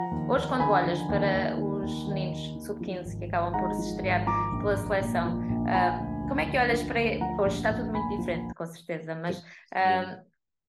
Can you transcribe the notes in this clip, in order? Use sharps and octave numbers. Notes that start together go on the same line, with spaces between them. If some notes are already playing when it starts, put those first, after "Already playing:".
Already playing: F3 F#5 A#5
D#2
D#2
D3 G#5 B5
F3
D#2
D#2
D#3
D#2
D#3
D#2
D#3
F3
G#1
G#1
G#2 F#5 A#5
F3
G#1
F3 A#5 D6
A#1
A#1
A#2
F3
A#1
F3 G#5 B5
D2
D2
D3
F3
D2
F3 F#5 A#5
A#1
A#1
A#2 G#5 B5
F3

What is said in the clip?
Hoje, quando olhas para os meninos sub-15 que acabam por se estrear pela seleção, uh, como é que olhas para. Hoje está tudo muito diferente, com certeza, mas uh,